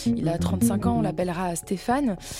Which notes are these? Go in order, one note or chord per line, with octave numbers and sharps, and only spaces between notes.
A#2 A#3
D#3
F2 F3
F#2 F#3
A#2 A#3
G#2 G#3
F#2 F#3
D#3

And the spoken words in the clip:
Il a 35 ans, on l'appellera Stéphane.